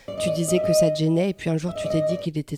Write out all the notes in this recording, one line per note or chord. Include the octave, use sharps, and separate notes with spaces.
D5
D#5
D5
D#5
E5
D#5
E5
D#5
D5
D#5
D5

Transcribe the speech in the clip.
Tu disais que ça te gênait et puis un jour tu t'es dit qu'il était